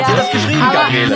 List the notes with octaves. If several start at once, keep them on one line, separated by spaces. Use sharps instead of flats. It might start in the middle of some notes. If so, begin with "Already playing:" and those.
B1
F#5
G#2
D2
F#4
G#4
C3